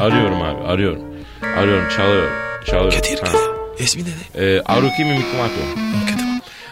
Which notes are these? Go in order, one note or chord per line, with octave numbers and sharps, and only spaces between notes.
D3 E4 C5 C#5
A3 A#4 C#5 D5 B6
F1 A4 D#5
A4
G3 D4
F#5
F4 D#5
A3
G#3
B3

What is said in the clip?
Arıyorum abi arıyorum. Arıyorum çalıyor. Çalıyor. Kadir Ha. Kadir. İsmi ne? Ee, Arukimi Mikumato. Okey tamam.